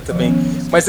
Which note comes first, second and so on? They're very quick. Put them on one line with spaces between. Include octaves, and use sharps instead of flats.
F3 D#3 B3 C#4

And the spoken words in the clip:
também. Mas